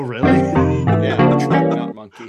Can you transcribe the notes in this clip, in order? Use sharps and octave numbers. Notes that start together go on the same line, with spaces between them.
F#2 D#3 G3 C4
F2 C3 D#3
G#2 E3 A3
C#3 F3 A#3 D4 F#4
E3 G3 A#3 C#4